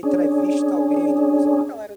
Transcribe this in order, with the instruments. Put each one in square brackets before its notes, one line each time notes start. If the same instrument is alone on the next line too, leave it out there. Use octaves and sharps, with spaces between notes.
[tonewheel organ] C#4 D4 G#4